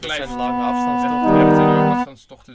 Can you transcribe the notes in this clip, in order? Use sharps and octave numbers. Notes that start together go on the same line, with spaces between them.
B3
D#3 G3 D#4